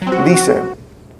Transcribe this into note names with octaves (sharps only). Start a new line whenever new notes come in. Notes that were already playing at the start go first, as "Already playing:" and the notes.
F#3
C4
F#4